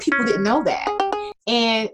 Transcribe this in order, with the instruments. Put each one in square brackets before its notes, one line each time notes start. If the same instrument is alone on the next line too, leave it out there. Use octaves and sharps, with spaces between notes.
[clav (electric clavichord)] C#4
[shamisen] G#4
G4
G#4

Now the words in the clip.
people didn't know that and